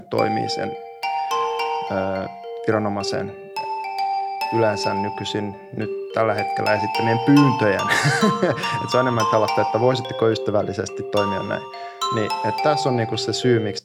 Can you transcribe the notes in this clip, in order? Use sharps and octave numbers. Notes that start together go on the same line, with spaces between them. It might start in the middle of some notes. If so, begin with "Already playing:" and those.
Already playing: F5
A#4 G5
A#4
F5
F5 G5 A#5
A#4 A5 C6
A#4 G5 A#5
F5
F5
A#4
G5
G4
D5
G4 A5
G5
G5
G4
D5 A5
G4
A5
G5
G4
D5
G4
A#4
F5 G5
F5 A5
A#4 G5 A#5
A#4
A5 C6
F5
F5 A#5 D6
A#4
C6 E6
A#4
F5 A#5 D6
F5 A#5 D6
A#4 A5 C6
F5 G5 A#5
G4
C5
G4
F5
G4
C5 A#5 D6
G4
F5
G4 C6 E6
C5 A5
G4 G5
F5
G4
A#4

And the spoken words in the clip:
toimii sen ö, viranomaisen yleensä nykyisin nyt tällä hetkellä esittämien pyyntöjen. että se on enemmän tällaista, että voisitteko ystävällisesti toimia näin. Niin, että tässä on niin kuin se syy, miksi